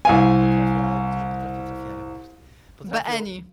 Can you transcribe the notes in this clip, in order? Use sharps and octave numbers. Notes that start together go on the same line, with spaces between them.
C2 F5 G#5